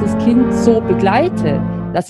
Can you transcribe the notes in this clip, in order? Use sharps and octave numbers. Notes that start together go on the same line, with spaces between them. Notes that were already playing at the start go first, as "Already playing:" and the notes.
Already playing: G1 F2 C#3 A3 C#4
G1 F2 C#3 G3 A#3
A#1 A#2 G3 A#3
A1 A2 F3 A3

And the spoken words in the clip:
das Kind so begleite, dass